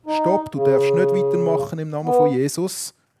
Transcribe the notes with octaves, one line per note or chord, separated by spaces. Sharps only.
D#4
C#3
B3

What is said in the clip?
stopp, du darfst nicht weitermachen im Namen von Jesus,